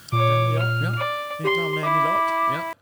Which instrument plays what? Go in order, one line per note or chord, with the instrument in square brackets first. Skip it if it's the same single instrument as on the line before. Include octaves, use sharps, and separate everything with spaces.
[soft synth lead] A#2 [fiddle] C#5 D6
[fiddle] F6
D5
[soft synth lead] G4 [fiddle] C6
[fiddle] E4 [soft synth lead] D6